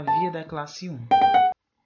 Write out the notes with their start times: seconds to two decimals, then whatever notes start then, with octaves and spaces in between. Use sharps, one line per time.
0.07 A5
1.11 G5
1.21 G5
1.34 F#5